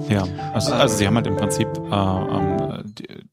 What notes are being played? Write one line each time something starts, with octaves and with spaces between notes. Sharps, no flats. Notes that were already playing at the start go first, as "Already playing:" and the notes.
Already playing: D3 E4
G2
D3 G5
E5
D2
D5
C5
E3 A4
C5
D2
G2 A4
C5
E3 A4
E3
G2
D2 G4
D4
D2 G4
E4